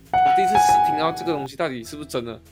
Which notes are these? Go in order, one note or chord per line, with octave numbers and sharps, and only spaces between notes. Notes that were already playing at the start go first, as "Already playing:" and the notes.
F#5
G#5
G#5